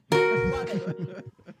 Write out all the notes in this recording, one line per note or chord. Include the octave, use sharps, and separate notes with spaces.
F#4 A#4